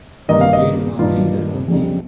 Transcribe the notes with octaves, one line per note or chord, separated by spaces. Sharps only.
G2 D#3 A#3 D#4 D#5
F5
D#5
G2 D#3 A#3 D#4 F4
F2 C#3 G3 C4 D#4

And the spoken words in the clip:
viver uma vida com quem não